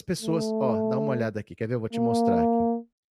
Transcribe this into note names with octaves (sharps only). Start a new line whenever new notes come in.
A3
A#3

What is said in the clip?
pessoas? Ó, dá uma olhada aqui, quer ver? Eu vou te mostrar aqui.